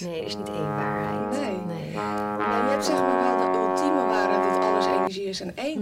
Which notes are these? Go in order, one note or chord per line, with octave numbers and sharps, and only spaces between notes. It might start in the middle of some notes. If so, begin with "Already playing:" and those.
G#2
G#2
G#2
F#2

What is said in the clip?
Nee, er is niet één waarheid. Nee. nee. Nou, je hebt zeg maar wel de ultieme waarheid dat alles energie is en één